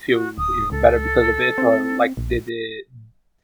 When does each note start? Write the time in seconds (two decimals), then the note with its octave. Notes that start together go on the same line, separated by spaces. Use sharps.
0.10 F#4
0.38 D1 D#6
0.72 C#2 A4
1.58 C4
2.17 A#1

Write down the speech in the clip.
feel even better because of it, or like did it?